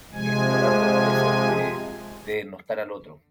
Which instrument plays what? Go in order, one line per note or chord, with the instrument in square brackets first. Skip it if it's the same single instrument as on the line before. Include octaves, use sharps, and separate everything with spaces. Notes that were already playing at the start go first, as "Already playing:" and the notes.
[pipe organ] C3 F3 G#3 G#5